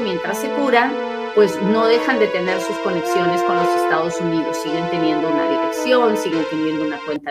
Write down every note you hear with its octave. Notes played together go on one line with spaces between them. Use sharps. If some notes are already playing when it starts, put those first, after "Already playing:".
Already playing: A4 B4
A3
A#3
D#4
B4 C#5
E4 A#4 C5
F4
A4 B4
E4
F4 A4 B4
E4
D#4
A#4 C5